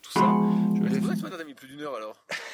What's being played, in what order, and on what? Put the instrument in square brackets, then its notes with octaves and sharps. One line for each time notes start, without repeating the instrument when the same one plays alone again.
[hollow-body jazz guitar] E2 F3 G#3 F#4 B5 C6